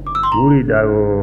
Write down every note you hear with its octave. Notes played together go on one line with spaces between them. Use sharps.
D6
E6
C6
A#5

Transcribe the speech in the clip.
မူရိတာကို